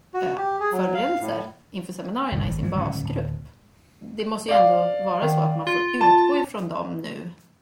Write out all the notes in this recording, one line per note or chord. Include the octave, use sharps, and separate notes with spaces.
F#4
G4
G#4
F#3
F5
A2
G1 C2 F#2
G#1
G#2 E3 F3
D1 C#2 G#2 C#4
D1
D5 F5
D#3
F4
A5